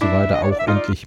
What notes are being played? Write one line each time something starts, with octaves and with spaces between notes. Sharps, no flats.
D4 E4 E5
D#5
C#5
D5
E5
D#4 F4 D#5
D5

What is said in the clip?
so weiter auch endlich